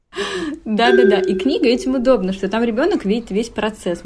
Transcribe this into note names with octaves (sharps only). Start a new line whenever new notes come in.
F#4 G4